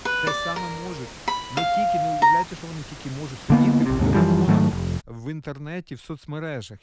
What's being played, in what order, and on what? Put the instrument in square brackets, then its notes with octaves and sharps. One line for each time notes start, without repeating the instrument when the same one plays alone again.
[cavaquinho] B4
D5
A#4
B5
F5
A#5
[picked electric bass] D3 A#3 B3
A#1 C3
D#2 G#2 C3
F#2 E3 F3 G3
G#2 D#3 F#3 A3
F1